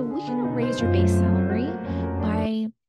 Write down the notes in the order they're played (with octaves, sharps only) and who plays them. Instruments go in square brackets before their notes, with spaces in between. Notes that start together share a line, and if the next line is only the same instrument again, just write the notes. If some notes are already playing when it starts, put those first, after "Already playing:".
Already playing: [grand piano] D3
G#4
B3
[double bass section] B2 [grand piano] D#4
[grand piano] C5
[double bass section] F#2 [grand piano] F4
[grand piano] A3
C4
A3
F#4
A#3
[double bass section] F2 [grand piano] C#4
[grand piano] A#4
D4